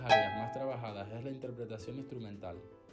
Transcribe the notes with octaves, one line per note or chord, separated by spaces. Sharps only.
E5 G5 G#5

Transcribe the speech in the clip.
áreas más trabajadas es la interpretación instrumental.